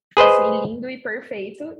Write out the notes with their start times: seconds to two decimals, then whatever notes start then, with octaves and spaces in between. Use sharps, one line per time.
0.17 G#4 B4 C5 D#5